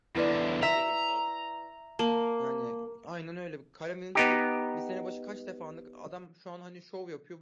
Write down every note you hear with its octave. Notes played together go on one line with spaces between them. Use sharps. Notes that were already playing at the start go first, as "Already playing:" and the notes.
E2 D3 E4 B4 D5
E5 A#5
A#3 A5
B3 D#4 G4